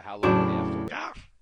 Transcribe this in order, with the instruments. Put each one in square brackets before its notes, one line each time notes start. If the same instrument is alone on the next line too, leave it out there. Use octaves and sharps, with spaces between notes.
[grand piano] E2 C#3 [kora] A2 D4 E4 [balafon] F#3 F#4